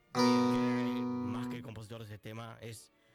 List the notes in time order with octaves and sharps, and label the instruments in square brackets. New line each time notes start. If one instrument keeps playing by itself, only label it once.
[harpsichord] B2 B3 A#4